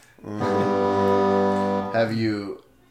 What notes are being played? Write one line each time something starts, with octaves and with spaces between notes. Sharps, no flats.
G2 G3 B3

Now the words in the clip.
mm Have you